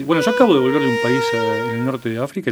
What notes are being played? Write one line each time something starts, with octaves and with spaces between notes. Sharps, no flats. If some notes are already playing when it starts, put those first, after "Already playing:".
B4
A#4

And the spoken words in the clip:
Bueno, yo acabo de volver de un país eh, en el norte de África y